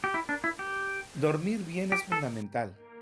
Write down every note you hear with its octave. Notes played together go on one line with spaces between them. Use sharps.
G4
E4
D4
E4
G4
G4
A4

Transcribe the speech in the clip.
Dormir bien es fundamental.